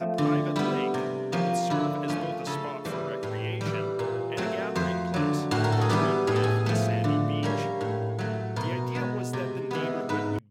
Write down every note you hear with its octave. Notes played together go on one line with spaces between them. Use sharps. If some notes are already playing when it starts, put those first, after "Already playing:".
Already playing: F3 A3 C4
D3
G3 B3 E4
C3
F3 A#3 C#4
D3 E4
F3 A3 C#4 F4
C#3 A4
E3 G3 C4
A2
G3
E3
A#2
F#3 A3 C4
F2 C5
D3 F#3
A2 F#4
A#4
A4
G#4
E3 G3 B3 G4
A2 G#4
A4
G#4
F3 A3
D3
G3 A#3 C#4
A2
F#3 A3
B2 A#4
G#3 B3
C3
E3 G#3 B3
G#2 B4